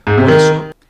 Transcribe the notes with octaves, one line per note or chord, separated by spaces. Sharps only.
G#2
C3
D#3